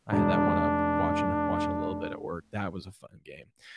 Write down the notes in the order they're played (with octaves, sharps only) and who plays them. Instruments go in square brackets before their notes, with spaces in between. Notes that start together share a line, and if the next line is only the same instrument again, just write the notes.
[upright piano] E1 [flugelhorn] D4
[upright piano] F1